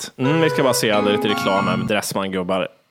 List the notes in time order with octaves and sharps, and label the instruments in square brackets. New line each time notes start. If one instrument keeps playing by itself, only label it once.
[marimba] C3 G#4 [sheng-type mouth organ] B4
[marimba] A#3 C4 A4 [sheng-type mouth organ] G#4
[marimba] F5 G5 [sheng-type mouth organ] C#6 F6
[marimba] A#2 C#3 A3